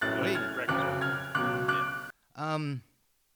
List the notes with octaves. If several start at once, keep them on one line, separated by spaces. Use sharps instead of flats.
A1 A2 F#3 F#6 A6
F6 G#6
F#1 F2 C#3 F#3 D6 F#6
F6 G#6
C#2 B2 F#3 D6 F#6
D6 F#6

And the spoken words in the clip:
But Wait. records are cool. Yeah. Um,